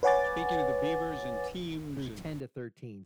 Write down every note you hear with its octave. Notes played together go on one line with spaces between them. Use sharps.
B4 C#5 F#5 G#5 D6 A6